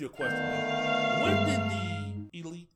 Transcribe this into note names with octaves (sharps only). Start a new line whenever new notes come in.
D3 D#3 A3 B3 F5 G6
G2 G#3 D#4